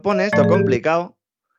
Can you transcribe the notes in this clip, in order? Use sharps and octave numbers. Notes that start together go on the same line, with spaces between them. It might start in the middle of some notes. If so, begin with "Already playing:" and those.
D#5
A2 F3 A3 D5
G#4
G4